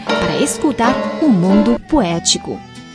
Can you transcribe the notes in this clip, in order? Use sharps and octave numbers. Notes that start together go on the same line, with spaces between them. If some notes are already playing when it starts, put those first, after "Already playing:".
G3 A3 C#4 A#4 D5
G#3 A3 E4 C#5 D#5
D4 E4 F4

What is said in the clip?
para escutar o mundo poético.